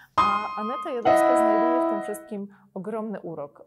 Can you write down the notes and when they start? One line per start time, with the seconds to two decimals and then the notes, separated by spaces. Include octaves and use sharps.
0.18 C6 D#6
1.05 E4 D#5 E5 F#5